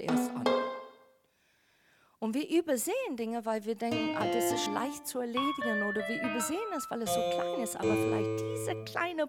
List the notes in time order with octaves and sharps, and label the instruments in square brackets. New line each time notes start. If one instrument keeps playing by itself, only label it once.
[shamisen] B3
C5
[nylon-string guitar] D#4
F3
D4
[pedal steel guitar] C#6
D5
E5
D#4
E6
[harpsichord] F3
A2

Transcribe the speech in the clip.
erst an. Und wir übersehen Dinge, weil wir denken, ah, das ist leicht zu erledigen oder wir übersehen es, weil es so klein ist. Aber vielleicht diese kleine